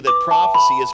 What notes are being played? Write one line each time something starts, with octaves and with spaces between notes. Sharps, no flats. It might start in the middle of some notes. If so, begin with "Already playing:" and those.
B4 D6
A5
E5 G5
B5